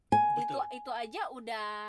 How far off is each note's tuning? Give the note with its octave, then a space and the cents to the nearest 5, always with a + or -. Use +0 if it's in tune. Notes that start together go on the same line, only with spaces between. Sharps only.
G#5 +10